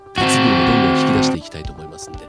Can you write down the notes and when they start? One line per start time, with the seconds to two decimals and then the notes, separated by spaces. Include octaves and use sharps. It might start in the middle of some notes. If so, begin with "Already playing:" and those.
0.18 C4 F#4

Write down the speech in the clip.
鉄分をどんどん引き出していきたいと思いますんで。